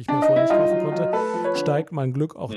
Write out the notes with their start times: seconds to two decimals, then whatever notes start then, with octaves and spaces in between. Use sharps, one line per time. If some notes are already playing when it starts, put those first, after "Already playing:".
0.08 D4
0.22 D#4
0.36 E4
0.50 G2 D#4 F4
0.71 F#3
0.92 F#3
1.13 A3 A4 B4
1.34 F3
1.44 B4 C#5
1.55 D3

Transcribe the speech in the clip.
ich mir vorher nicht kaufen konnte, steigt mein Glück auch mhm.